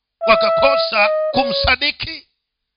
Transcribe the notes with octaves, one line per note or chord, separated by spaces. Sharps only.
E5
D#5
C#5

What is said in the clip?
wakakosa kumsadiki